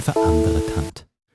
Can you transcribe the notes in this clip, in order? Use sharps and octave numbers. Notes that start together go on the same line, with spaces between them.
E4 A4